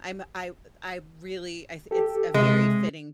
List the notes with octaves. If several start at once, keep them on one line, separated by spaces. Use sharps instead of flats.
G4 A4
C3 G#3